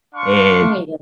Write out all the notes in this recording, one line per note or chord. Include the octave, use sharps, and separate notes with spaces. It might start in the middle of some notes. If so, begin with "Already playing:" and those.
D4 F5 C6 C#6